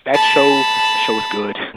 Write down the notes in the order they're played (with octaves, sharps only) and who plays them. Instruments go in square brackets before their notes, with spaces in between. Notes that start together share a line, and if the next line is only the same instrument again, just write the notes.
[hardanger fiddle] A5 B5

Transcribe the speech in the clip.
that show that show is good.